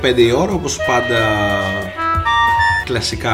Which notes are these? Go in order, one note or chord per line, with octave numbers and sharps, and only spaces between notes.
D#5
E4
A#5 D6
A6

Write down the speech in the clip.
5 η ώρα όπως πάντα κλασικά